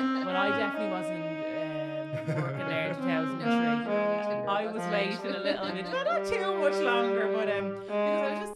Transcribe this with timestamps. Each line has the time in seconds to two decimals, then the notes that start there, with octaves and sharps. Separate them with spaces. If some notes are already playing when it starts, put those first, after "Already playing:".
Already playing: C4
0.32 C#4
0.77 D#4
2.55 C#4
2.99 C4
3.44 A#3
3.88 G#3
4.77 F3
5.21 G3
5.66 F3
6.10 G3
7.89 G#3